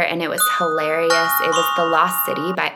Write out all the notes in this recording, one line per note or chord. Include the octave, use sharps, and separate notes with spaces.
D#6 F#6
G#5 C#6 F6 F#6 A#6
C6 C#6 D#6 F7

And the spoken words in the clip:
and it was hilarious. It was The Lost City by,